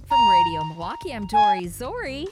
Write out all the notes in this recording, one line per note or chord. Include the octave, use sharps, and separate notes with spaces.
A#5
G#5